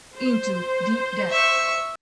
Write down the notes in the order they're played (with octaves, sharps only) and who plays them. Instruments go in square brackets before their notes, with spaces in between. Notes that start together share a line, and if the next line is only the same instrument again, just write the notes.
[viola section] C5
[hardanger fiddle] E5 C#6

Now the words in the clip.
into deep debt.